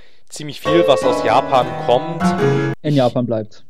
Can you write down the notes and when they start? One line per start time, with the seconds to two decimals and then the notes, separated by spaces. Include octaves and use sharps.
0.65 A4 C5 F5 C#6 A#6 E7
1.02 D#2 C#4 D4 B4 D#5 E5
1.62 D#3 F#4
2.20 F3 F#3 F5 E6 F#6
2.38 A2 C#3 A#3 E4 G#4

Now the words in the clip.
ziemlich viel, was aus Japan kommt, in Japan bleibt.